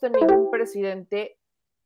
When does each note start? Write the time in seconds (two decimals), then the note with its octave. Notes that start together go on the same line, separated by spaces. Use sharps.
0.14 C5
0.21 E4
0.29 G4